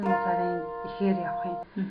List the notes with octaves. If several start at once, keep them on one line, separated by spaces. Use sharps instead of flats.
F4 A#4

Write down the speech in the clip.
11 сарын ихээр явах юм.